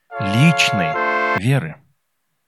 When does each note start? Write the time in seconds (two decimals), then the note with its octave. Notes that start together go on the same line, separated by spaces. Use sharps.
0.12 F4 A4 C#5 F5
0.94 A3 D4 F4 A4 C5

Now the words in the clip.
личной веры.